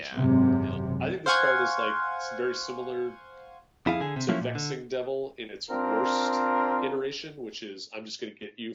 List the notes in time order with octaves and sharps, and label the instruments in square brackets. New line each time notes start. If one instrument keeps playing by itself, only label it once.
[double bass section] G#1 F#2 C3
[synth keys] C5 F5 F#5 G#5 C#6 G#6
[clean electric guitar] F2 E4 G#4 F5
D3 G#4
C3
F3 F#3 A3 A#3 C#4 E4
A#2
D3
[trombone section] C4 D4 F4 A#4